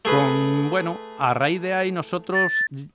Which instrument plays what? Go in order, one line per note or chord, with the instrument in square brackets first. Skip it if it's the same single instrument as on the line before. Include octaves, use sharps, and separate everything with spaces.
[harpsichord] A3 G#4 B4
[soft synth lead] A6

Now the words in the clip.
Con, bueno, a raíz de ahí nosotros